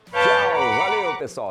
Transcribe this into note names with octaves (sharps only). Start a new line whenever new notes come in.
B4 C#5 F5 A5 D6 G6
F#5 A#5 B5 D6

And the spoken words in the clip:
tchau. Valeu, pessoal.